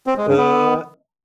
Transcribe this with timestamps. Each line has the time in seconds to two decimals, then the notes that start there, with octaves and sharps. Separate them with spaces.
0.07 C4
0.17 G#3
0.27 G2
0.38 B3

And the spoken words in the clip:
uh,